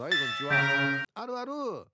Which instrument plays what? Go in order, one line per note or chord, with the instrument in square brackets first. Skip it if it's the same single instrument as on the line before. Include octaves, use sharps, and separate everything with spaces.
[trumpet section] C#4 E5 [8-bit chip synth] A6
[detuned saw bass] C#3 [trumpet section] A#4 [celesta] G6 B6 D7